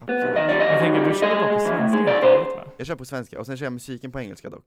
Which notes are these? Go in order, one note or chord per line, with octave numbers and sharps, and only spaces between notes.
B3
C2
D#3 D#5
G3 D5
D#5
F#2
D#3
G3
G3
G#3 D#5
G#3
G#3
E3
A2
G#3
C#2 D5
C#2 C5